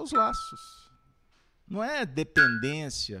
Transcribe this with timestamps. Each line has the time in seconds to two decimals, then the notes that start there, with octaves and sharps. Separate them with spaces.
0.15 E6
2.37 F6 F#6 G#6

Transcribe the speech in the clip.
os laços. Não é dependência,